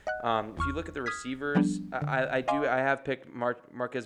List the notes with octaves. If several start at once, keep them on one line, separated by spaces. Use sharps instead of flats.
D#5 F#5 F#6
G1 E2 C#6 F6
D#6 F6 G#6 B6
F3 G3 B3 D4
D3
D#5 F5 G#5 C6 D6